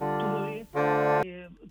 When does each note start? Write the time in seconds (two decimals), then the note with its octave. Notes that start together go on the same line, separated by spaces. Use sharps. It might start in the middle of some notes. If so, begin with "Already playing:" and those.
Already playing: D3 G3 D4 F4
0.75 D3 A3 D4 F4 C5